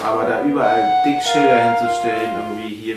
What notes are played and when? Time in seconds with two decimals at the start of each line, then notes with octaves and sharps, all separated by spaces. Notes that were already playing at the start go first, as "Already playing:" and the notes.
0.14 B3
0.63 F#5
1.26 A#4 F5
1.86 F4